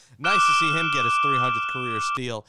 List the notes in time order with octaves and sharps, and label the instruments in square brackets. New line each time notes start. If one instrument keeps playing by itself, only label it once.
[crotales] D6 F6 F#6 D7 E7 G7